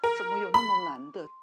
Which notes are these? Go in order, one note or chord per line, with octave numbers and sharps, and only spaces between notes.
A#4
B5